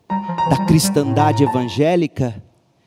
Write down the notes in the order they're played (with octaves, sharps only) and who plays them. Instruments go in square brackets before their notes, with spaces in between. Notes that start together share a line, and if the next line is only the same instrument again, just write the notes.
[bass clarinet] G3 [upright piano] A#5
[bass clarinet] F3
[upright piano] A#5
[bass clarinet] E3
G3
F3
G3
A2
[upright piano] A#5
A5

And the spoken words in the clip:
da cristandade evangélica,